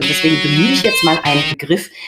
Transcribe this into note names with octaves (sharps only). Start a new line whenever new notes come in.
F#3
C5
D#3 D#5